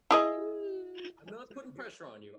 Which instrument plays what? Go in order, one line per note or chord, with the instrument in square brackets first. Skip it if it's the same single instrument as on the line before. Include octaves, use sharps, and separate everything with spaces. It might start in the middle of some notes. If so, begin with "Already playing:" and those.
[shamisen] E4 G#4 D#5